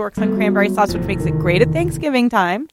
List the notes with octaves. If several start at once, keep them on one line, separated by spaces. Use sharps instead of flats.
G3 A3 B3
F#3
F1 E2 A2 F3
D#3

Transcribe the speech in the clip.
works on cranberry sauce, which makes it great at Thanksgiving time.